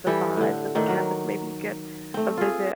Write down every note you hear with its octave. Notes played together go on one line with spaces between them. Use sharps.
E3 G3 G4 A4
A2 D3
A2 D#3 A4 D5
F#3 A#4 F#5
A3 C4
F4 G#4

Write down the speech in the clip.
the vibes of the campus. Maybe get a visit.